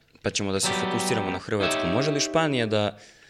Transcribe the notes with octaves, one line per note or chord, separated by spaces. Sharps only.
F#3 G3 B3 G4
D#4 G4 C#5 E5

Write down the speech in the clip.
pa ćemo da se fokusiramo na Hrvatsku, može li Španija da